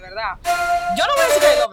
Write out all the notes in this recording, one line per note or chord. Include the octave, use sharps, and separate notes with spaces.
F5
E5
D5
D5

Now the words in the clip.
verdad. Yo no voy a decir que I love